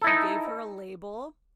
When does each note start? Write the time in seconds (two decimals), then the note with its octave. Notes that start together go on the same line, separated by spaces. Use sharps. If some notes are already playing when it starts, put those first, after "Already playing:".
0.02 A4
0.04 E4
0.07 D#4